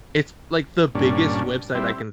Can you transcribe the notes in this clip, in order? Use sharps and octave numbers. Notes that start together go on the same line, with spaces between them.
G2 A#2 C#4 D4
G3 C4 E4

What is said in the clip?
It's like the biggest website I can